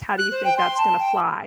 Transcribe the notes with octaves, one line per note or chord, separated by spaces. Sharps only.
F#6
C5
G5
C6
A5
G5